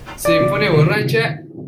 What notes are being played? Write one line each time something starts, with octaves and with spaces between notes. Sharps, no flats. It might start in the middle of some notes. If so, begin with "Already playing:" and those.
D5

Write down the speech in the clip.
se pone borracha,